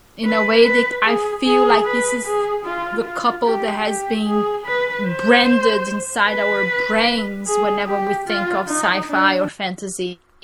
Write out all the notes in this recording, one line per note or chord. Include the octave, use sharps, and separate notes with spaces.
B4
B4
G#4
G#4
B4
G#4
F4
F4
G4
G4
G#4
B4
C5
B4
G#4
G4
F4
D#4
D4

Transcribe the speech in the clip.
In a way that I feel like this is the couple that has been branded inside our brains whenever we think of sci-fi or fantasy